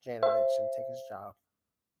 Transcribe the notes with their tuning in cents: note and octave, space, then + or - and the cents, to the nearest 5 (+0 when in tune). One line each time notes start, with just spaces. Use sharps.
C5 +25 E5 +25